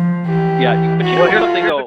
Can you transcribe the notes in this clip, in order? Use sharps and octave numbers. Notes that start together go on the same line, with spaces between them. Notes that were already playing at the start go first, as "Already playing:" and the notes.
Already playing: F3
E3 G4
F#4
A3 F4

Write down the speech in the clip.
Yeah, but you well, know here's, something here's though.